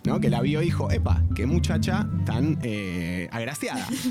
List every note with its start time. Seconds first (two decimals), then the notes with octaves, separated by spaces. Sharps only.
0.06 D3 A3
0.19 A3
0.27 D3 G3
0.47 D3
0.68 G2
0.89 E2
1.09 E2
1.30 E2 C4
1.50 D3 A#3
1.71 G2 A3
1.87 G3
1.92 D3 A3
2.12 G2 F3
2.33 D3
2.39 F3